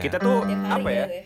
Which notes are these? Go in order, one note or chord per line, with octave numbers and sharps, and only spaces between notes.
G3
G2